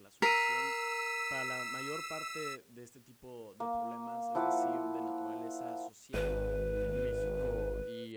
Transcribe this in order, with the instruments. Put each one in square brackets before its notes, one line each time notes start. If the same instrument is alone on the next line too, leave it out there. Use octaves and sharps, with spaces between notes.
[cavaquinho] A#4 [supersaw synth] E6 [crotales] B6 C7 D#7
[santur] A#3
F3 E4 F#5 D6
[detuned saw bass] G#1 [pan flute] B4